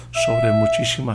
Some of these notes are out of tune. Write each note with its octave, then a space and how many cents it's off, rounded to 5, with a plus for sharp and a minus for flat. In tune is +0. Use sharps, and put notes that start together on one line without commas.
E5 +5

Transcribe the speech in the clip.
sobre muchísima